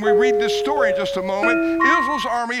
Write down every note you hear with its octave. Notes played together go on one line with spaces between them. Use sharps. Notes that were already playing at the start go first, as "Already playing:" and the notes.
G#4 F5
C#5
E4 E5 F6 D#7
C6 C#6 A#6